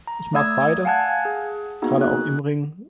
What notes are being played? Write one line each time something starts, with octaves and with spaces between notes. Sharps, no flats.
A#5
A3 D5 D#6 E6 G#6
F5 F#5 G#5 A5 F#6 G#6
G#4
A#3 B3 D#4 F#4 G#4
F#6